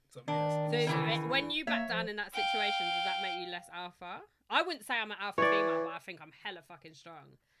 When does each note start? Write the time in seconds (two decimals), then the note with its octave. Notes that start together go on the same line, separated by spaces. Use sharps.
0.28 D#3 D4
0.87 C#3 E3
1.67 A#3 C#5 E5
1.90 F3
2.34 F5 G5
5.38 E3 C#5 D5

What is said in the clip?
So yes. So you, when you back down in that situation, does that make you less alpha? I wouldn't say I'm an alpha female, but I think I'm hella fucking strong.